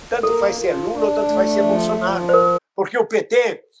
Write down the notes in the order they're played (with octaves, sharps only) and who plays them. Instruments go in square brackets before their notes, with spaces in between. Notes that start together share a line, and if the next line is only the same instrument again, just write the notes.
[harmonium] A#3 [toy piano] A4
[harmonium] F3
D4
A3
F3
F3
[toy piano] C5
A#4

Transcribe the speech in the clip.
Tanto faz ser Lula ou tanto faz ser Bolsonaro. Porque o PT